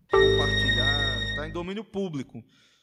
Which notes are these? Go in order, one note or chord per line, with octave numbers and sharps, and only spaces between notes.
G#1 G4 A4 A#6